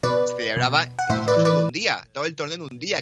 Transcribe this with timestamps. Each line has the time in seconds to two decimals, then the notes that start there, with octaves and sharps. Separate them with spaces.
0.03 B2 B4 D5
0.57 B2
0.99 F#5
1.10 A2 C5 E5
1.28 B4 D5
1.36 E3
1.45 B4 D5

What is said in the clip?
se celebraba en un solo show de un día todo el torneo en un día